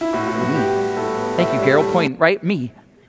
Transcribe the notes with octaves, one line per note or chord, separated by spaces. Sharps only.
E4
A2 F#4
F#4
B3
F#4
A2 G4
G3
A2 A4
B3
A2 E5
G3
A3